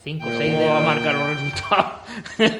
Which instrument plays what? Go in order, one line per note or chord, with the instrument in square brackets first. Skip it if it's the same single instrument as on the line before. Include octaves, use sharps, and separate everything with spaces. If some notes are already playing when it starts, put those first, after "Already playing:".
[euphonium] A#2 [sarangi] G5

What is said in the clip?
5, 6 ¿Cómo de va a marcar los resultados?